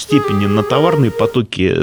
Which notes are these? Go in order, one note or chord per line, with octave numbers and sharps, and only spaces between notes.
G#4
G4
G#4
A#4
A#4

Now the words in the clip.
степени на товарные потоки